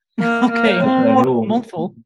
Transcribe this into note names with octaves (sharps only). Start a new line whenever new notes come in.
A#3
A#3
C4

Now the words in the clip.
Oké, okay, uh, heel, mondvol.